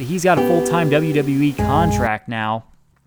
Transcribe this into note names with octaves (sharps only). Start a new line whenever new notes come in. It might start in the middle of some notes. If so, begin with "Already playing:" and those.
B3 C#4 G4
A#1 F#2 G#3